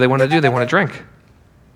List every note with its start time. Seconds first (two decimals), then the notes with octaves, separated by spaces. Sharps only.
0.19 C5
0.31 G5
0.43 F5
0.56 D#5